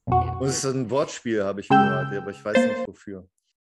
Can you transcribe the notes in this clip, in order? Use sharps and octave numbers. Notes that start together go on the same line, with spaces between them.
B1 F2 F#4
C#3 G#3 G5 E6 G6
A#3 C5 A6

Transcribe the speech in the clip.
ja. Und es ist ein Wortspiel, habe ich gehört, aber ich weiß nicht wofür.